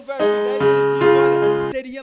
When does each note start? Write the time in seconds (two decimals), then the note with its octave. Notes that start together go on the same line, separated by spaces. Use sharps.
0.20 G#3 D#4
0.60 C#3
1.01 C#3 F4
1.42 G#3